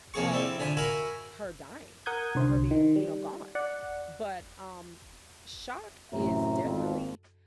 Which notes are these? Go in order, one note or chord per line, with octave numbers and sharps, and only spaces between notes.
C2 F2 A#3 G#4 C#6
G3 C4 E4
D2 F3 G#5 B5
F#4 A#4 E5 G#5 B5
A#4 F#5 D#6 G6 G#6
C2 D3 C5
D#3
G3
D5 F#5
A1 F#2 A2 C3 E5 A#5
G#1 F2